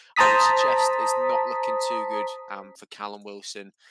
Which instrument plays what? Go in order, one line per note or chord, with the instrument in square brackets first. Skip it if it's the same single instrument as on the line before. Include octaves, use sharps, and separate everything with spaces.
[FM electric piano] C5 A5 A#5 D#6 B6